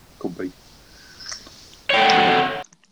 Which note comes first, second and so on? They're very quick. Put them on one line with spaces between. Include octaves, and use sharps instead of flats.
C#5 G5 A4 F#5